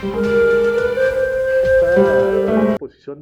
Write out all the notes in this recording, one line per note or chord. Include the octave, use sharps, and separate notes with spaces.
G3
G#3 A#4
B4
C5
B4
C5
G3
A4
A#4
A3 B4
G#3 C5